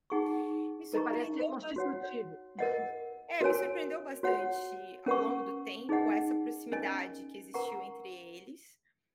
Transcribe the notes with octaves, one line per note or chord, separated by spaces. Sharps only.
D#4 G#4 F#5 C#6
D#4 A#4 D#5 A#5 C#6
F#4 C#5 F#5
A#4 D#5 F#5
F#4 A#4 C#5 G#5
F#4 C#5 F#5
C#4 A#4 F#5 C#6
D#4 G#4 D#5 F#5
C#4 A#4 D#5 G#5
A#4 F#5 A#5 C#6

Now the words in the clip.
Que parece ser constitutivo. É, me surpreendeu bastante ao longo do tempo essa proximidade que existiu entre eles,